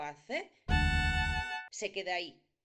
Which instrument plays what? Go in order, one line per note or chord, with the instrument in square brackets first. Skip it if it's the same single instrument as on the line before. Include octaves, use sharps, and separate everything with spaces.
[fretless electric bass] E1 D2 [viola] F#5 A5